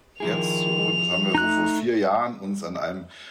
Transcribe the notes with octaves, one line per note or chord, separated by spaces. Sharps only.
D#3 F3 E4 G#4 F7
A3 D#4 F#6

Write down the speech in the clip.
Jetzt so, das haben wir so vor vier Jahren uns an einem